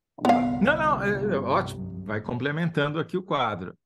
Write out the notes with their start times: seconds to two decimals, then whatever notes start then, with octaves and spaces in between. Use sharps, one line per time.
0.25 G1 C2 B3 F5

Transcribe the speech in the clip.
Vamos lá. Não, não, é, é, ótimo, vai complementando aqui o quadro.